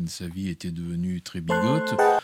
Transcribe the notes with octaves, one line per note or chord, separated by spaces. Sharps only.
A3 C5 A5 C6 F#6
G#4 B4 D#5 F#5 G5 A5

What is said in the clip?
de sa vie était devenue très bigote,